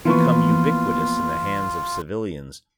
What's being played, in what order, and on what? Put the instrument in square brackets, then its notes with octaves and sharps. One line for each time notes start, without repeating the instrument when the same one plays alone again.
[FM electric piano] E3 [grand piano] F3 B4 C#6 [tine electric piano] A#3 B3 [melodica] F4